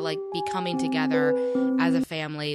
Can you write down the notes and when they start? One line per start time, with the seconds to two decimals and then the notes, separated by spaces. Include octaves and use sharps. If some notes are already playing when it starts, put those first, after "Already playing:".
Already playing: G4
0.32 G#5
0.73 C4
1.14 B4
1.55 C4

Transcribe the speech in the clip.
like be coming together as a family.